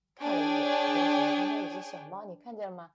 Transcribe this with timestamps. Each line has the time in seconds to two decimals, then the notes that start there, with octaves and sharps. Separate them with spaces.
0.22 D4 G#4 C#5 G5 G#5